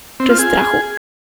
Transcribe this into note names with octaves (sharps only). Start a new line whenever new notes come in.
C4
F4
G#4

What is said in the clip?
czy strachu.